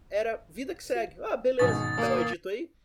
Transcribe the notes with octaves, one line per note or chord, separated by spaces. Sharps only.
G#1 B2 C#6 D#6 A6
A#3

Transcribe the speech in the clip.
Era vida que segue. Ah, beleza. Então o edito aí?